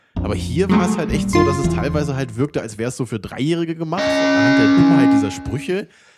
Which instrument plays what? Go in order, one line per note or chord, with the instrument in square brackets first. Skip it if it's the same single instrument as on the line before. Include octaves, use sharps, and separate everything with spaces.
[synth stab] A#1 [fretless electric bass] F2
[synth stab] F#3 G#3 A3
[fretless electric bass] A#1 G3
[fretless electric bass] F#2 [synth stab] F4 C6
[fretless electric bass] F1 E2 E3
[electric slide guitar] C#4 D#5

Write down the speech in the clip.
Aber hier war es halt echt so, dass es teilweise halt wirkte, als wäre es so für Dreijährige gemacht, anhand der Dummheit dieser Sprüche.